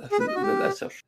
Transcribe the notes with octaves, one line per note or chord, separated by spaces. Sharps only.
G#4
B4
D#5
F#4
G4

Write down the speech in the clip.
للأسف.